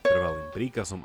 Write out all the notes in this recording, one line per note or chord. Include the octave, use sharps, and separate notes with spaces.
C#5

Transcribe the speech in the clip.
trvalým príkazom